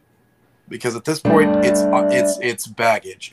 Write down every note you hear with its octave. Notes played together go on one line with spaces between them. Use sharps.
G3 A3 D4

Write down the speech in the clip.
because at this point it's uh, it's it's baggage.